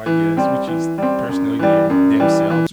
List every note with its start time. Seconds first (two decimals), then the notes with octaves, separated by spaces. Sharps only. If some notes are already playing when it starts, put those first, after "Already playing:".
0.06 E3
0.37 G3 C4
0.67 E3
0.98 G3 C4
1.29 F#2
1.59 E3 G3
1.90 F#2
2.20 E3 G3
2.50 E3